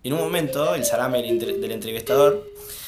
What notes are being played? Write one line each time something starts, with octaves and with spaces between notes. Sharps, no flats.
G#4
B4
C5
D#5
D5
D#5
F4
G4
G#4